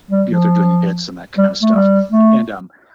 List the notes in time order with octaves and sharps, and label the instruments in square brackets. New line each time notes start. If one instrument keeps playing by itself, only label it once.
[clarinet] G3
F3
G3
A3
G3
A3